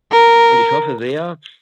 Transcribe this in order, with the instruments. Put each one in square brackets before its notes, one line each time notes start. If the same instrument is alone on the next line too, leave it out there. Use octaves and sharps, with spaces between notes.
[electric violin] A#4